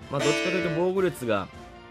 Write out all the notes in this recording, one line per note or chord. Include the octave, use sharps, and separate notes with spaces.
D3 D4 E4